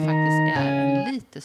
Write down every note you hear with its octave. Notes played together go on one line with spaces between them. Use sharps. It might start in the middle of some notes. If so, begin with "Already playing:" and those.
Already playing: D#3 D#4
A#5
C#3 C#4 G#5